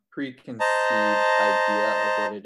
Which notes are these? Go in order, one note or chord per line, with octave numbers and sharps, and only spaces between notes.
C5 D#5 A5 A#5